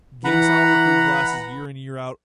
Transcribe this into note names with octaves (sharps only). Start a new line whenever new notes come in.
E3 F#5 A#5 B5